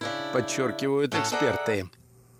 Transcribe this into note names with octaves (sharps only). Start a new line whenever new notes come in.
C#3 D4 E4
A2 C#4 F#4 A4
G#4 A4 D5 E5 F#5 A#5